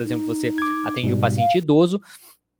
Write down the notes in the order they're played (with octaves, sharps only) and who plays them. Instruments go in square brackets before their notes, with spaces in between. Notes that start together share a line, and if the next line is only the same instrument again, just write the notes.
[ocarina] D#4
[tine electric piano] D6 G#6
G#2 B2 G3
[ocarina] F5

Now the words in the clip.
exemplo, você atende um paciente idoso